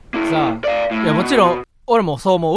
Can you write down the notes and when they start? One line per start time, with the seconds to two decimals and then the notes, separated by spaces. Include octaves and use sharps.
0.14 A#3 E4
0.64 D5 F5
0.91 A2
1.20 B2